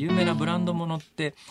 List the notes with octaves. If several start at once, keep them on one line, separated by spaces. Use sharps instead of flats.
A2 F#4
F4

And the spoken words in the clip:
有名なブランドものって